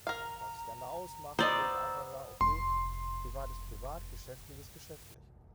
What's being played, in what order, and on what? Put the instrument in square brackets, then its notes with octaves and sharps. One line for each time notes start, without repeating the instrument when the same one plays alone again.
[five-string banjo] A#4 F5 [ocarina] A#5
[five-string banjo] B3 D#4 [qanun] C5 D5 [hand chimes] A#5 [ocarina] E6
[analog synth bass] F1 [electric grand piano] C6